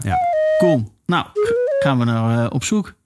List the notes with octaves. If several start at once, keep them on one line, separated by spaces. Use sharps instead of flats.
F#5
F5
D#5
G#4
A#4
B4
D#5
C#5